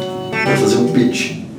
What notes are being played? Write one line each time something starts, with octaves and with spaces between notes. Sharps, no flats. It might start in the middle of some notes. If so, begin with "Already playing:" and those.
Already playing: F#3
A3
G3